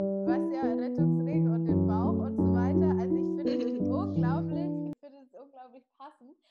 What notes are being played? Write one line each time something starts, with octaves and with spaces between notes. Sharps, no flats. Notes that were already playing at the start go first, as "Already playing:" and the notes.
Already playing: G3
E4
B3
E3
E3
F#2
A3
F#2
F#3
E4
B3
G2
E3
D4